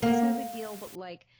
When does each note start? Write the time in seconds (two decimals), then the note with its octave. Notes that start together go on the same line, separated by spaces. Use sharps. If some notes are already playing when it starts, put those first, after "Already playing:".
0.02 A#3